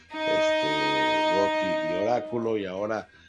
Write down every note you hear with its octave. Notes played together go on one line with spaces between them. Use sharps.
D#4 D#5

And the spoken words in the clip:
este Rocky y Oráculo y ahora